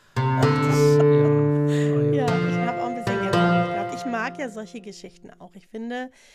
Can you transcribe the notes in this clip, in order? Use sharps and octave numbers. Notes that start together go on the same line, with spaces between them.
C3
D3
F3
G3
F3